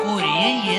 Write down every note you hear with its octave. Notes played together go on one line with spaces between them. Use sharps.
D6
A5
E5
G#5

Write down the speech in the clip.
Курение